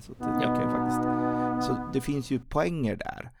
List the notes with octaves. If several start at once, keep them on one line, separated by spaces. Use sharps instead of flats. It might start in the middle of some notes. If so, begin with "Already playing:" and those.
B2 B3 D#4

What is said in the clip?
Så det, Ja. kan ju faktiskt... Så det finns ju poänger där.